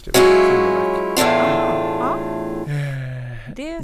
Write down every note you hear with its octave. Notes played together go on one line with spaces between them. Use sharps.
F#3 G#3 C#4 E4 F4
E2 A2 A3 D4 F4